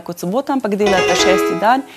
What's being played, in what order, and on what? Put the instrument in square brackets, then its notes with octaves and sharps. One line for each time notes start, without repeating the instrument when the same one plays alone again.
[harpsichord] F#4 B4
G#4 C#5
F#4 B4
E4 G#4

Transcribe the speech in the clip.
kot sobota, ampak delata Aha. šesti dan